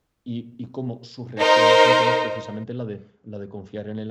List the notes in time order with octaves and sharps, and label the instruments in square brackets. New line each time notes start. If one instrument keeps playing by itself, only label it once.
[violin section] D#4 A#4 C5